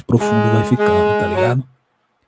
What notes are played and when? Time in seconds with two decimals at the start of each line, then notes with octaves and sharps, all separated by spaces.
0.20 G#3
0.78 G#3
1.35 F#3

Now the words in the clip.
profundo vai ficando, tá ligado?